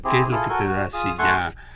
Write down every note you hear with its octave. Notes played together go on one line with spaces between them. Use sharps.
C4 E4 G4 G#4
E4 F4 G#4 A4
F#4 A4 A#4 G#5
F#4
F4 G#4 D#6
A3 A4 F#5 G#5 C6 C#6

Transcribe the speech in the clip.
¿Qué es lo que te da así ya